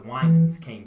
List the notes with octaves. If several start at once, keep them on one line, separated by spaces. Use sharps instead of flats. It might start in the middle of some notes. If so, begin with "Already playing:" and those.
E3